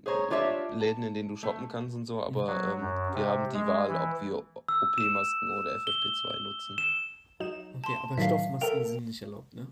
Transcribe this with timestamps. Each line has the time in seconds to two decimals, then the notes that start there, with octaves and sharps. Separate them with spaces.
0.06 G#4 C5 C#5 A#5
0.30 D4 F4 G4 C#5 D5 E5
0.80 A5
1.43 A3
2.47 F#3
2.81 F#2
3.14 C3
3.54 G#3
3.88 E3
4.68 E6
4.98 E7
5.87 G7
6.78 E7
7.40 F#3 D#4 E7
7.84 A5 C6
8.18 A2 D#3 F#3 E5 F5
8.61 A4 A#4 E5 G5 F7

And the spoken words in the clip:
Läden, in denen du shoppen kannst und so, aber mhm. ähm, wir haben die Wahl, ob wir OP-Masken oder FFP2 nutzen. Okay, aber Stoffmasken sind nicht erlaubt, ne?